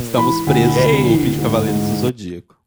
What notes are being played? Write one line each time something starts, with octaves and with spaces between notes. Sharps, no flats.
E3 B5
D2
D2
E3
G#2
G#2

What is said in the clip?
Estamos presos Yay. no loop de Cavaleiros do Zodíaco.